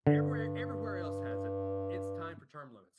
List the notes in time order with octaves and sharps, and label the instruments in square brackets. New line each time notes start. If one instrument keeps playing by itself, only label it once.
[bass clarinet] G2 [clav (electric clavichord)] D3